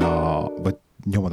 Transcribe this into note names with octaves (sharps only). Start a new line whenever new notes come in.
D4 F#4 A4 A#4 D#5